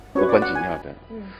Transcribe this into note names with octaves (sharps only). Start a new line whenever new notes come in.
C#4 F#4 B4 C#5
D5
F#5
G#5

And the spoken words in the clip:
无关紧要的，嗯。